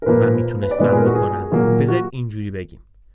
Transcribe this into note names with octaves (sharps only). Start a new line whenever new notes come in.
A#4
A#2 F3 A#3 B4
B4
D5
A#2 G#3 B3 D#5
B4
G#4
A#4
F#4
G#4
A#2 F#3 A#3
F#4